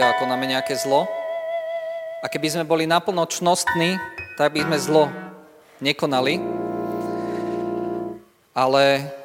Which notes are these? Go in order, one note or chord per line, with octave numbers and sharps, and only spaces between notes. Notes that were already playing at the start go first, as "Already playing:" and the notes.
E5 F#5 B5 A6
A#5 B5 F#6 A6 A#6
D#7
E3 F#3 F#4 F6
A#1 G#3 E4 F4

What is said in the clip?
a konáme nejaké zlo. A keby sme boli naplno čnostní, tak by sme zlo nekonali. Ale